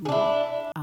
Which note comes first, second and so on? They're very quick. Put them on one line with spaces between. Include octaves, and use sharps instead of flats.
G#4 D4 E4